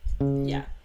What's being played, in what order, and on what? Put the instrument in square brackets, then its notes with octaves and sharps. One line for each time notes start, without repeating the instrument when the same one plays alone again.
[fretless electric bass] C#3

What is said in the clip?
Yeah.